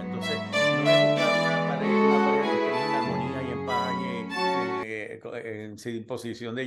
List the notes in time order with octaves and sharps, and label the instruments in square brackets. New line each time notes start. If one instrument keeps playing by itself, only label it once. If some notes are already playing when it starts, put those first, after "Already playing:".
Already playing: [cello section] G#2 F#3 B3 F#4
[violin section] E5
[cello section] D3 A3 D4 [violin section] D5
[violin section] E5
[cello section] E3 G#3 B3 [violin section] D5
[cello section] G#3 C#4 F#4 A4
[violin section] F#5
[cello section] A3 E4 G#4 B4 [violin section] G#5
[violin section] A5
[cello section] F#2 C#3 F#3 C#4 G#4
[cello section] F#3 A3 C#4 [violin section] B5
[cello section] F#3 C#4 F#4 [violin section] A5